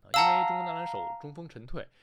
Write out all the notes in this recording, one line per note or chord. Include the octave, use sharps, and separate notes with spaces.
F5 F#5 A5 A#5 E6